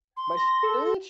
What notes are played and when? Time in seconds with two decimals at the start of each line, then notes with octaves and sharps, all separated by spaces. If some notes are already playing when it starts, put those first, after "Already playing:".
0.16 C6
0.37 A#6
0.63 A4